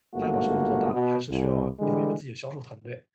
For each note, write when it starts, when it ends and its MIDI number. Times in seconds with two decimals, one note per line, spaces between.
0.14 0.92 31
0.14 0.92 44
0.14 0.92 57
0.14 0.92 58
0.14 0.92 66
0.94 1.18 47
1.30 1.67 36
1.80 2.15 50
1.80 2.15 52
1.80 2.15 55
1.80 2.15 56